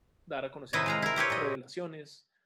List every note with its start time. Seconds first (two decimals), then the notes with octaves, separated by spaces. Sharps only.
0.73 A2 C3 D#3 E4 B4 D#5
0.86 G#3 F5 A#5
1.02 E4 A#4
1.16 C4 G4 B4 C#5
1.30 A#2 D#5